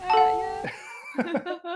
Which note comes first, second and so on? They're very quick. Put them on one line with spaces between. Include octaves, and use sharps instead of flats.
A5 A4 F#5